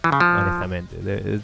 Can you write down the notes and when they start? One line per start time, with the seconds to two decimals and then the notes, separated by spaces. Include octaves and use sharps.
0.04 E3
0.12 C#3
0.20 F3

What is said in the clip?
honestamente. De-